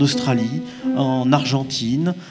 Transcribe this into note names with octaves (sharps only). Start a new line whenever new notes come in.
B3
C4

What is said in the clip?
Australie, en Argentine,